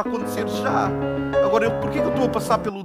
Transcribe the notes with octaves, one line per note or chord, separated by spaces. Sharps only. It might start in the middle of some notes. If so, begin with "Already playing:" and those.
B3
G#2
G#3
G#2
C#3
C#2
C#4
C#4
C#3 C#5
C#3
C#2
C#2
B3 D5
D2
D2
F3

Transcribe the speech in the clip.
acontecer já. Agora, eu, porquê que eu estou a passar pelo